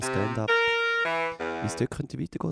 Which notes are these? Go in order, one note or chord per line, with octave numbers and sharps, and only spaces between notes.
C3
A#4
E3
E2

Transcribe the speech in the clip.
Stand-up, wie es dort könnte weitergehen.